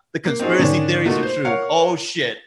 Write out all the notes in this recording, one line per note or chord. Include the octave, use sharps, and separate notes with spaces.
A#3
C4 D#4 F4 F#4 G#4
G#2 D3 D#3 C#4 D4
A3 A#3 D#4 F4 F#4
C5
A#4 C#5 F5 F#5